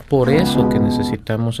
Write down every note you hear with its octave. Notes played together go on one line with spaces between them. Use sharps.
A#3
C#2 B3
B2 G#3 B3 D#4